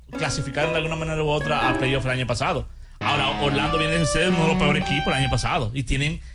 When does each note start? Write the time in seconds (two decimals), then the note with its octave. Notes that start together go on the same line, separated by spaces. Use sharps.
0.13 B3 C#4
0.61 F4 B4 D#5
1.41 A#3 C#5
1.61 C#4 D#4 E4 F#4 G4 C#5
3.02 G#2
3.66 D5
4.30 F#3
4.82 G5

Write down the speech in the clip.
clasificaron de alguna manera u otra a playoff el año pasado. Ahora, Orlando viene de ser uno de los peores equipos el año pasado y tienen